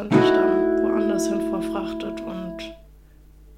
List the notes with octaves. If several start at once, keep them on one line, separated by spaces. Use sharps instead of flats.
A3 D#4 E4 F#4 D#5